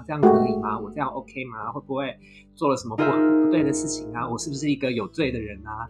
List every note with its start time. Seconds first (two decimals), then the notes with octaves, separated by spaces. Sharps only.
0.23 G#3 A3 F#4 G4
2.98 D#4 F4 G#4 A#4 C5 E5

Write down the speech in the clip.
哦、这样可以吗？我这样 OK 吗？会不会做了什么不不不对的事情啊？我是不是一个有罪的人啊？